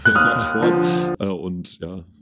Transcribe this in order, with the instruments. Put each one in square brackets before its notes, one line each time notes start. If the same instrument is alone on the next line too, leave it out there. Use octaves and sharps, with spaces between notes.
[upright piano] F#6
D#2 D#6 F6
D3 F3